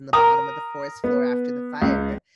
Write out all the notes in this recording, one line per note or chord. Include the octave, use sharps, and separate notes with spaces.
A#4 A#5 D#6
B3
C#2